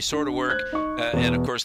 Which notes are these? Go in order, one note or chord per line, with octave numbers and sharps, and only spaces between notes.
D4
C5 F#6 G#6
D#4 C#6
E2 B2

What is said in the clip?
sort of work uh, and of course